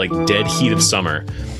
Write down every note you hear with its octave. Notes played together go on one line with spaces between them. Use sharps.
E3 D6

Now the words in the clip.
of like dead heat of summer,